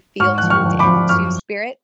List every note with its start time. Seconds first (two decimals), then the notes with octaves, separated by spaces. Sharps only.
0.20 G#2 C#6 F6
0.38 F3 F#6
0.50 C#6 F6
0.65 F3
0.79 B5 D6
0.86 F3
1.09 F#2 C#6 F6